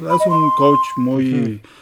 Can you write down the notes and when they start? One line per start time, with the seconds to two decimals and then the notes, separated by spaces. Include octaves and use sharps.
0.10 B5
0.20 D#5
0.30 C6